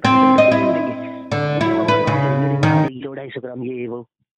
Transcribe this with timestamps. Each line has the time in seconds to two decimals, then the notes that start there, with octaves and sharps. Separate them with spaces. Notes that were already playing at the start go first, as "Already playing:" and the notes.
0.04 C4
0.38 D#5
0.52 E4
1.32 D3
1.61 E4
1.88 B4
2.07 C#3
2.63 D#3